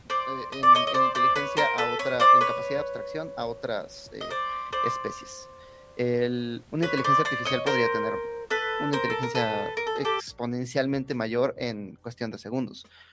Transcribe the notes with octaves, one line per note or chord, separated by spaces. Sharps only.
C5 D5
D#5
D5
C#5 D#5
D#5
C5 D5
C5 D5
B4 C#5
A#4 C5
A4 B4
B4 C#5
C5 D5
B4 C#5
D#5
C5 D5
C5 D5
B4 C#5
C#5
C5 D5
C5 D5
C#5 D#5
A#4 C5
A4 B4
A#4 C5
A4
A#4
A4 B4
A#4
A4
G#4
G4 A4